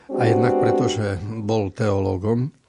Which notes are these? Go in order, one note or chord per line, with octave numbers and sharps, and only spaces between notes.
G#3 B3 C4 D4 F#4 G4